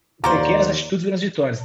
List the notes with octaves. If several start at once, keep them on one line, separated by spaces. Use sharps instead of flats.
D#2 F4 F#4 C5 D5 A#5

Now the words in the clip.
pequenas atitudes, grandes vitórias.